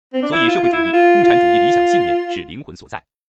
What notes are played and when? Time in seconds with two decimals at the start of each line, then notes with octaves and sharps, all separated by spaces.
0.13 C4
0.22 D4
0.32 E4
0.48 F4
0.63 F4
0.73 E4
0.83 E4
0.93 F4
1.23 F4